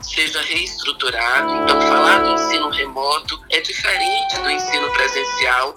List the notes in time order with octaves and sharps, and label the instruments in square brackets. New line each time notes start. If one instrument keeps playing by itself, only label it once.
[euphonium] D2 [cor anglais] E4
[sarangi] G5
F#4
B4
B4